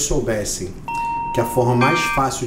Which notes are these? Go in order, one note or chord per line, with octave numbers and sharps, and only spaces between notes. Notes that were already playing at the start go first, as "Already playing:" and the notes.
A#5
D6 G6 C7 D7 D#7 G7